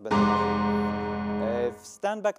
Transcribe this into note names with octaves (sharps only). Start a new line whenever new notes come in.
F1 G#2 A#5 C6 D6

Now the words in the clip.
będę mówił. E, W Standback